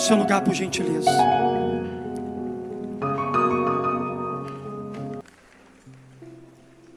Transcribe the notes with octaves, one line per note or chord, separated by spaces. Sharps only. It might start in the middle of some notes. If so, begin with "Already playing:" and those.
Already playing: B2 C#5 E5
G#3 F#5
F#5
C#3
F#3 A#3
C#3 F#5
G#5
F#5
F#3 A#3
B2
G#3
B2
G#3
C#3 D#6
C#6
F#3 A#3 D#6
C#6
C#3 D#6
D#6
F#3 A#3
C#3
G#3
C#3